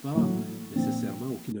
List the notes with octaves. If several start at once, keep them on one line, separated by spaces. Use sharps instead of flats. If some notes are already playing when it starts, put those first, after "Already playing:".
A2 F#3
A#2 F3 C4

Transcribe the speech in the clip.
pas nécessairement ou qui ne